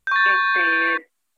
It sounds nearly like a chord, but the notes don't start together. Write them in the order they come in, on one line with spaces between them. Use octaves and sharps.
G6 C#6 A6